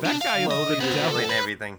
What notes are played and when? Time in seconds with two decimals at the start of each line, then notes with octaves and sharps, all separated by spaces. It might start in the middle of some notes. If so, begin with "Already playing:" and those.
0.05 D4
0.21 F5
0.51 D#5
0.80 B3 C5
1.11 A4
1.29 B4 B5